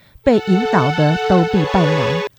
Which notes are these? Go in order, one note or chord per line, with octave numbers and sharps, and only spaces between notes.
A4 F#5
G#4 B4 C#5 A5 C#6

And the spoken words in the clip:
被引导的都必败亡。